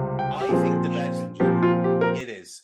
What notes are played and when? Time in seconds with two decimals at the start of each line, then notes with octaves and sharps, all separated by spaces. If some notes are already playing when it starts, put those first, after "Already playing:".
Already playing: C#2 C3 G3 C4
0.19 G5
0.41 G4
0.49 A#2 F3 C4 G#4
1.40 A#2 F3 C4 G4
1.63 F4
1.84 G4
2.01 A#4